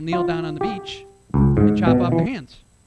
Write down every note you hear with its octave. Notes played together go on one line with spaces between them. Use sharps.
F4
G4
C#2
G#2
B2
E3